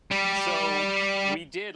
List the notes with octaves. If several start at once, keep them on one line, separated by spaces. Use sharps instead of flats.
G3 G4